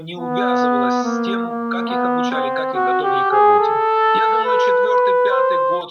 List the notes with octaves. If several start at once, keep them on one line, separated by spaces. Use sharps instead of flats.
B3
A#3
A#3
B3
C4
F#4
G4
G#4
A4
B4
B4
C5